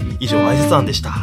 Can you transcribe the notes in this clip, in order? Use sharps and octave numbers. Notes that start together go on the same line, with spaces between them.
D4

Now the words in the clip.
以上挨拶案でした。